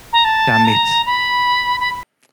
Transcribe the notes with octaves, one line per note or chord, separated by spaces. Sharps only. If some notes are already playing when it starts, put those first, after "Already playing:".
A#5
A5
A#5
B5
B5